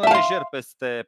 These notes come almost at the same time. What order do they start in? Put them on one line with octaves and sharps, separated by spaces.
E5 A5 F5 C6